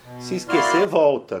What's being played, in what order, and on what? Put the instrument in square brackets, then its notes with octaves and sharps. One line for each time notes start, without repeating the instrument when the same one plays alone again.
[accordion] B2
A#3 E4 F#4 D5 C6 F6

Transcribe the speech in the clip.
se esquecer, volta.